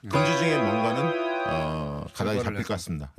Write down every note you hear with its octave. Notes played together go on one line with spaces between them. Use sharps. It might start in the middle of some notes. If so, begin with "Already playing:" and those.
E4 F4 B4 C#5 G5 D#6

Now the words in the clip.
금주 중에 뭔가는 어 가닥이 결과를 잡힐 낼것 같습니다.